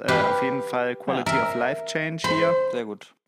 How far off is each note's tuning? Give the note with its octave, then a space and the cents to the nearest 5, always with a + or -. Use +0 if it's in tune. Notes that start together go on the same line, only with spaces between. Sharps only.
G4 +0 B4 +0 F5 -5
A#4 +0 E5 +0
C5 +0 B5 +35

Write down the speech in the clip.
Äh, auf jeden Fall Quality of Life Change hier. Sehr gut.